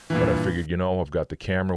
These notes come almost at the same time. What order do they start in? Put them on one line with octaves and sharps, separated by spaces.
E3 G2 A#2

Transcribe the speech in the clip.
But I figured, you know, I've got the camera.